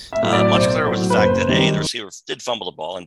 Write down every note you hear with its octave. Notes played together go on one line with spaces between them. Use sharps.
E5
A2 F#3
D5
B1 C5
A2 F#3
B4
F#1 C5
F#2 D#3 G3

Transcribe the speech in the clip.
Mm-hmm. Uh, much clearer was the fact that A, the receiver did fumble the ball, and